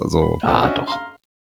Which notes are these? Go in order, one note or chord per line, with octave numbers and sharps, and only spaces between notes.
B5
B3 C4 F4 A4 B4 D5
C#4 D4 F#4 D#5 E5
F5 A#5 C6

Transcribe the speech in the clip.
Also, Ja, doch.